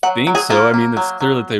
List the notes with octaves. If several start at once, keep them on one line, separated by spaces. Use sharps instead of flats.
F#3 F#5
F#3
G#4
A#3 F4
A#3
F#3
F#3